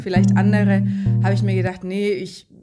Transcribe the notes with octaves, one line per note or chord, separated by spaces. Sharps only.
A#2 G3
A#2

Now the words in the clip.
vielleicht andere, habe ich mir gedacht, nee, ich